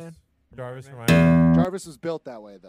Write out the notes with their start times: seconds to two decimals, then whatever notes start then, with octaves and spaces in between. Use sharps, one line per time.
1.08 E2